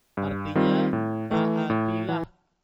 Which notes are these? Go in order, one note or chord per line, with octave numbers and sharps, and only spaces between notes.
G2
D#3 G3 C4 F4
A2
E3 A3
A2
E3